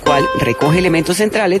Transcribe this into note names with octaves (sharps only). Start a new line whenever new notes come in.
C5
C5